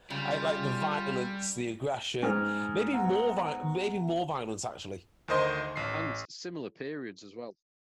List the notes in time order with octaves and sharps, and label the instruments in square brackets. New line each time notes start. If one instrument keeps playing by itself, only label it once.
[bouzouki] C#3 [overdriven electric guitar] G3 [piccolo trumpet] F4
[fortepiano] G#2 [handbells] G#5 F6
[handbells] B3 F#5 A#5
[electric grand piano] D2 D#3 C5 D#5 C6
A1 C7